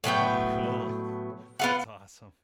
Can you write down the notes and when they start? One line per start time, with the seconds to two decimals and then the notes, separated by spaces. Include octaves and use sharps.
0.04 A2 F#3 B3 G5
1.59 B3 F4 F#5